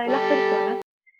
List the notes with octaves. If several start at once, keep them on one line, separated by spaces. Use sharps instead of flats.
G3 G4 A4